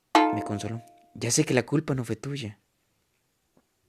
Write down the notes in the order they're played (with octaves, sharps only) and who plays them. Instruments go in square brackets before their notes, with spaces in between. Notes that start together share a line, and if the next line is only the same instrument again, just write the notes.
[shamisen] D#4 F4 A4